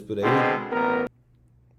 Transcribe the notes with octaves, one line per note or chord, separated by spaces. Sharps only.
B2 D3 G#3 C4
A1 B3 A#4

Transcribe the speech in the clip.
por aí?